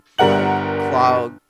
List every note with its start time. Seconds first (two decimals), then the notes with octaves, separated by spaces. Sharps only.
0.18 G1 G3 A#4 F#5 F#7